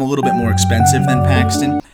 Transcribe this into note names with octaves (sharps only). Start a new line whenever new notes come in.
F#3 G5
F#2
F#2
C#3 F#5
F#3
D5
F#2
A3 F#5
D4